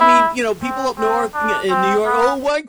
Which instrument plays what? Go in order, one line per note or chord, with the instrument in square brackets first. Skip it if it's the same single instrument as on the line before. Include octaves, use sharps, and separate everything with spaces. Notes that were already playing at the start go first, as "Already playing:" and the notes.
Already playing: [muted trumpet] E4
C4
C4
D4
C4
B3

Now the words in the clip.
mean, you know, people up north in New York, oh, White